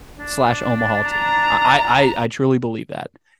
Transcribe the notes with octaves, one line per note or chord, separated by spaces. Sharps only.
D4
A#5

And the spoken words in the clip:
slash Omaha team. I I I truly believe that.